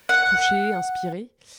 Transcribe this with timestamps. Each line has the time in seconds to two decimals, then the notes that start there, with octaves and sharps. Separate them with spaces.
0.09 F#5